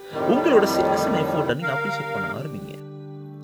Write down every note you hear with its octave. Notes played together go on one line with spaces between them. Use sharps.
F2 A2 D#3 G3
A#4 F5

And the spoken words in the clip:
உங்களோட சின்ன சின்ன எஃபோர்ட்டை நீங்கள் அப்ரிசியேட் பண்ண ஆரம்பிங்க.